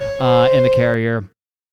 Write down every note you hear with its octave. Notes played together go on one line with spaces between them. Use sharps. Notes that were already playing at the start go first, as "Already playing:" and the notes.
Already playing: C#5
C5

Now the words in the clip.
uh, in the carrier.